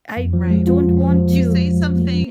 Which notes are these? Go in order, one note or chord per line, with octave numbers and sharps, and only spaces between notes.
F2
F3
G#3
F4
F2
F3